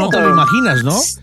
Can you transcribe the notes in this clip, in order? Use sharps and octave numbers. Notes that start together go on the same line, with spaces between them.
G#6
D6
F6
G#6